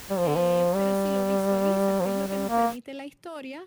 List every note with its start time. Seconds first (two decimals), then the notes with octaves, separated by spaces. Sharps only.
0.10 G3
0.19 F3
0.27 D3
0.36 F3
0.75 G3
2.00 F3
2.06 G3
2.27 G3
2.49 A#3